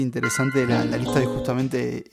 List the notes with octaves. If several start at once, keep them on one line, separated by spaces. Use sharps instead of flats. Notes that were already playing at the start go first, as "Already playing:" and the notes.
C6 F6 F#6 B6 C7
A#2 F#3 A#3 D4 D#4
B3 D4 G#4 C5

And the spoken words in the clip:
interesante la, lista de justamente,